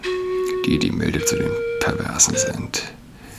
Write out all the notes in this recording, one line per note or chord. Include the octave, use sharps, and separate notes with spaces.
F#4
A#4
C5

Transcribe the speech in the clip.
Die, die milde zu den Perversen sind,